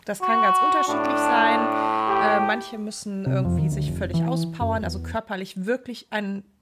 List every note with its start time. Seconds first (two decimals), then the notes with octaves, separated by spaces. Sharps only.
0.22 F#4
0.89 A2 D4
2.08 G4
3.26 C3
3.45 F2
3.58 D#3
3.72 D2
3.88 F1
4.14 E3
4.61 F#2
4.82 E2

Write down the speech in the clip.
Das kann ganz unterschiedlich sein. Äh, manche müssen irgendwie sich völlig auspowern, also körperlich wirklich einen